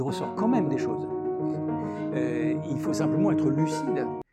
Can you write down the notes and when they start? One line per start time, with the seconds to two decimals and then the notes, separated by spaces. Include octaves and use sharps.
0.08 F#3
0.22 A#3
0.37 F#3
0.52 D#3
0.66 A#3
0.81 F#4
0.95 D#3
1.10 F#4
1.25 F#4
1.39 D#3
1.54 D#3
1.68 A#3
1.82 G#3
1.98 D#3
2.12 D#3
2.26 D#3
2.41 D#3
2.55 D#3
2.70 D#3
2.85 G#3
2.99 D#3
3.14 D#3
3.28 D#3
3.43 D#3
3.58 A#4
3.72 A#4
3.87 F#4
4.01 A#3